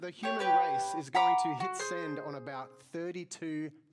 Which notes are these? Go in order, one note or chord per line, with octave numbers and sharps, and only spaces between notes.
G4 C#5
G4 B4 C#5
F#5 A#5 B5 D6
F#4
G#4 C5